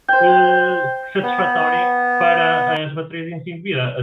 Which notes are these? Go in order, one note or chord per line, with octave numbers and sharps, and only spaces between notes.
C5 G5
B3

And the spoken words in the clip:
uh, satisfatória para as baterias em fim de vida.